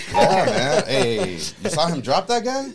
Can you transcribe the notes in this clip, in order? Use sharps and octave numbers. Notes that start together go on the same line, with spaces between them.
D5 G#5 A#5